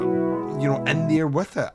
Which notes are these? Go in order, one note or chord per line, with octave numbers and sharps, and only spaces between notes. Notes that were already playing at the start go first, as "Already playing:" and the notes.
Already playing: B2 F#3 B3 E4 F#4 B4
B2 G#3 B3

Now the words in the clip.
you know, in there with it.